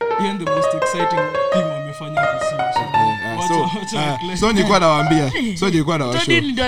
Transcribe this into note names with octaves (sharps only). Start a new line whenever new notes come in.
A#4
A4
C#5
C#5
D#5
C5
A4
C5
C#5
D#5
F5
D#5
D#5
F#5
A#5
A5
F5
F#5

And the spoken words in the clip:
hiyo the most exciting thing wamefanya this year so, uh, uh, uh, so, like- so nilikuwa nawaambia so nilikuwa na